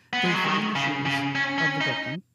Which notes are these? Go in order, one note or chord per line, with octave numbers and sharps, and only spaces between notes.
B3
G#3
F#3
D#3
C#3
C#3
C#4
C#4
D#4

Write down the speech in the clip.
they find the shoes of the victim.